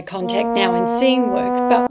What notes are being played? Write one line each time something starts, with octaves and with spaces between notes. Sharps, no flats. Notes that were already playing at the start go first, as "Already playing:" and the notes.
A#3
B3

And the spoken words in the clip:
contact now in scene work, but